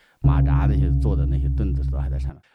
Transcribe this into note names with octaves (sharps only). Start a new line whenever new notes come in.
C2 C#3